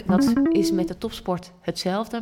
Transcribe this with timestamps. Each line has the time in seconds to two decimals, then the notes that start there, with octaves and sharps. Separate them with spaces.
0.09 G3
0.18 C#4
0.27 A#3
0.37 C#4
0.46 E4